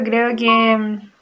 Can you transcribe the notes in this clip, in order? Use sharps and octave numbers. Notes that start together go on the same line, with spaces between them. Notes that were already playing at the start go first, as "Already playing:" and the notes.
Already playing: C#4
C5
F#4
F4 C#6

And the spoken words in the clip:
Creo que,